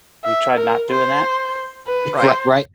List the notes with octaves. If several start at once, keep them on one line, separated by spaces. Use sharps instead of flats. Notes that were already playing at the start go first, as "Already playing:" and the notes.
E5
A#4
C5
B4
C5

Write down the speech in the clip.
we tried not doing that? Right, Right.